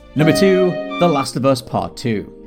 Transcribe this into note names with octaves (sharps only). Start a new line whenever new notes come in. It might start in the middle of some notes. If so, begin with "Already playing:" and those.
G3 C#4 D#5 F#5
D6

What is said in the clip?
Number 2, The Last of Us Part 2.